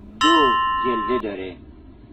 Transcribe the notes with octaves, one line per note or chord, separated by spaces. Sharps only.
C6 E6 A6 A#6 F7 F#7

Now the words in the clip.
دو جلوه داره.